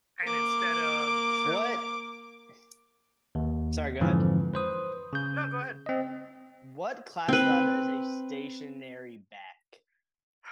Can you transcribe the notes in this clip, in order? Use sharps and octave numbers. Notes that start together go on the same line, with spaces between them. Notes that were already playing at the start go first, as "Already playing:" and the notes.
A#3 D6
D#2
F2 G#2 D3 E3 F3
B4 C5 D#6
C#3 G6
C4 D#5
C4 B4